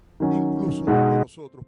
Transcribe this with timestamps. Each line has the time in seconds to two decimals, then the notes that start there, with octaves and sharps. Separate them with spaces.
0.20 D#3 F#3 C#4
0.87 B2 G#3 D#4